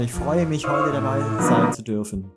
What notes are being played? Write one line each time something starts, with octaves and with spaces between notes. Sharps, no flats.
F2
D#4 E4 C5 C#5 F5
A2 E4
D3 F3 F#3 A#3 B3 D#4